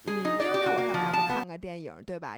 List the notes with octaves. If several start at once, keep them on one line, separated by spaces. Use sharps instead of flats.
G#4
D#4
D5
G4
F#4
A#3
F3
A5
B3